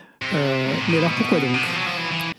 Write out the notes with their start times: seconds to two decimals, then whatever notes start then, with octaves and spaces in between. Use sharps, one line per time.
0.22 C3
0.66 G#2
0.81 A2
0.89 C3
0.95 B2
1.54 C3
1.64 F3
1.76 F#3
1.87 F3
1.97 E3
2.12 E3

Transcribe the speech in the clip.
Euh, mais alors pourquoi donc?